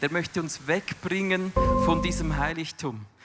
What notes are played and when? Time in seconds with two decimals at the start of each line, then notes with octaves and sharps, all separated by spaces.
1.56 G1 C5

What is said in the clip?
Der möchte uns wegbringen von diesem Heiligtum.